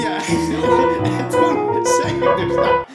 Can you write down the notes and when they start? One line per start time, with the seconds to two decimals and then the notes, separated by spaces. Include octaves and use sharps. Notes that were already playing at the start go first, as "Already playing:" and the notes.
Already playing: D#3 A#4
0.28 E2
0.63 A#2 B4
0.71 A#4
0.79 B4
0.99 B1
1.33 A#2 B4
1.51 G#4
1.68 A#2 A#4
1.85 B4
2.04 C#2
2.22 B4
2.26 C#5
2.39 C#2
2.50 B4
2.58 C#5
2.65 B4